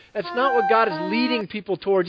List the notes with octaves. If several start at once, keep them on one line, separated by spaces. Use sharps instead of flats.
F4
G5
D#4